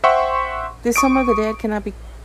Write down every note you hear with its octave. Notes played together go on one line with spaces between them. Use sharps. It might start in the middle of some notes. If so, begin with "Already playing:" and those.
C5 E5 F#5 G5 C6 C#6
C#6 D#6 D7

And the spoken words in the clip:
This home of the dead cannot be